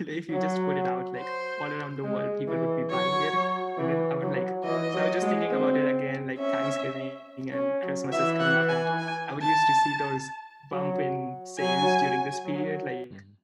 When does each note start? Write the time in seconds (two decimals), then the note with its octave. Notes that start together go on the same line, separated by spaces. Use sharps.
0.31 F#3
1.17 C5
2.04 G#3
2.48 E3
2.90 F#3 C#5
3.34 F#3
3.78 E3
4.21 F#3
4.64 E3 D#5
4.94 F#3
5.22 G#3
5.51 C4
6.38 C#4 E5
7.53 C#4
7.82 F#3
8.11 E3 E5
8.40 F#5
8.68 G#5
8.98 G#5
9.41 A5
10.72 F#3
11.58 F#3 G#5
12.45 F#3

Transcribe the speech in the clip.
If you just put it out like all around the world, people would be buying it. And then I would like, so I was just thinking about it again, like Thanksgiving and Christmas is coming up. And I would used to see those bump in sales during this period. Like mm-hmm.